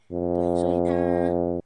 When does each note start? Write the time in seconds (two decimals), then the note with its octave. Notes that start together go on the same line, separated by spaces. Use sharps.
0.12 F2